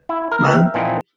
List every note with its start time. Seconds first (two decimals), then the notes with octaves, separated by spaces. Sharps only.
0.09 E4
0.32 A#4
0.47 E5 G5
0.74 A#2 E3 F3 C4 D#4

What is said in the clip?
من